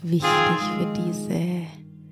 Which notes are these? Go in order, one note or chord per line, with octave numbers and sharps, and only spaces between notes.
D#3 C4 F4 G#4
F3
G#3